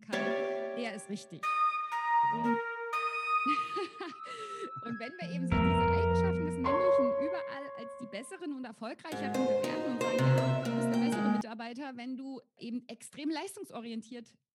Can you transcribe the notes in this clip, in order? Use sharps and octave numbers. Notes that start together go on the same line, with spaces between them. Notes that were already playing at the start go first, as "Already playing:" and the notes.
G4 C#5 D5 E5
D#6
A#5
A#4
D#6
E6
G#6
F3
F2 G3 B3 A#4 E5
C#5 C6 C#6
G#2
C5
D#4
C5
C3
E5
A#3
G5
G#3